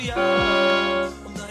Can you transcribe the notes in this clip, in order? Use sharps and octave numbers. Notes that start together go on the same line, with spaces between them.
G3 C#4 F4 C#5